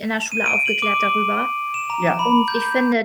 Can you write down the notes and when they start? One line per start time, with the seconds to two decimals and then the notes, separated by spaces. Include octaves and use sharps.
0.32 D#7
0.46 D7
0.66 F#7
0.82 D6
1.74 E7
1.90 A#5
2.19 B5
2.48 G6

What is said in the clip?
in der Schule aufgeklärt darüber. Ja. Und ich finde,